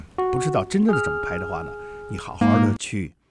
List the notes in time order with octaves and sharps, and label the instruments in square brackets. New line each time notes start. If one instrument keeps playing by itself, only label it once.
[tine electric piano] F#4
G#4 F6
[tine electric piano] G#2 [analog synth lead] A#3